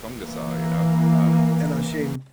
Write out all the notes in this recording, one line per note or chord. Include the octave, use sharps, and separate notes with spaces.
E3 A#3